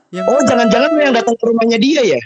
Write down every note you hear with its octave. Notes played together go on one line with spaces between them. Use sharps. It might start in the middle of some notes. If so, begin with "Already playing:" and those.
E5
G4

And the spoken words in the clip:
Yang oh jangan-jangan lu yang datang ke rumahnya dia ya?